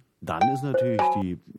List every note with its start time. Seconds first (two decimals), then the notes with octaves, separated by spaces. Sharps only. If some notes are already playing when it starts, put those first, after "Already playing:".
0.41 G5
0.74 C5
0.99 F#3 G#5 A5 B5